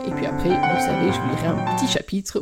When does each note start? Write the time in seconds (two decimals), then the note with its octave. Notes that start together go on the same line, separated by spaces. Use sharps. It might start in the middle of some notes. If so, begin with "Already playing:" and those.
Already playing: C4
0.11 D3
0.31 D3
0.50 D3 G5
0.63 F#5
0.69 C4
0.75 G5
0.89 G3
1.09 A#2
1.28 D#4
1.47 F#3
1.58 G5
1.67 F#3 A5